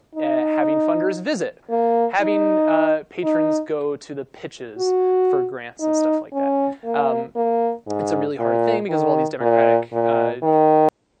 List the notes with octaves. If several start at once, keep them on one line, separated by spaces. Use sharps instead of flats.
D#4
A#3
D#4
D#4
F#4
D#4
C#4
A#3
A#3
G#2
A#2
D#3
A#2
A#2
D#3